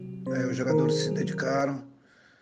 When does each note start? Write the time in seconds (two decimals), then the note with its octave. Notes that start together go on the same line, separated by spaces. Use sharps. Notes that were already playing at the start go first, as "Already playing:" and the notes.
Already playing: C3 F#3
0.26 C3 C5
0.69 D#3 A#4
0.78 G#4
0.86 A#4
1.11 F#3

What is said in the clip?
É, os jogadores se dedicaram,